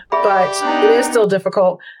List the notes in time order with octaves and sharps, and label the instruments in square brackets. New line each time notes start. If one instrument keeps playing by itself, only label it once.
[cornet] G4 [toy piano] G#4 E5 B5 [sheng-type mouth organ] D5
[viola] B3 D#4 [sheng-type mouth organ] D4 G5 F#6